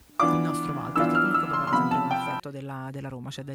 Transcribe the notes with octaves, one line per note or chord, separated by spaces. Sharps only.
E3 B3 D4 F4 D6
E3 B3 D4 F4 E6
F6
E6
C6
C6
C3 F3 B3 B5
A5
G5